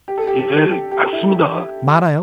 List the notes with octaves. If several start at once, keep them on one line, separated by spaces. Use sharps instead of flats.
G4
A4
G4
G4
G4
G4
E4